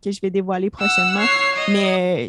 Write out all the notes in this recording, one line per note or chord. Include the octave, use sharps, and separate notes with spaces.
F#5 E6
C#5 C7
D#5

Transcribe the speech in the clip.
que je vais dévoiler prochainement. Mais